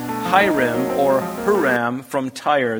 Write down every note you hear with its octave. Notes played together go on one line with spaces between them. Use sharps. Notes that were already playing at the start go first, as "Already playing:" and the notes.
Already playing: B2 D4
A3
F3
D#4
A#3
F#3
C4
G#3
F3
A#3
G3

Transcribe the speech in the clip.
Hiram or Huram from Tyre.